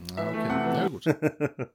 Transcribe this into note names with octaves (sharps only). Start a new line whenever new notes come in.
E3 E5
A3
C3 F#5
E3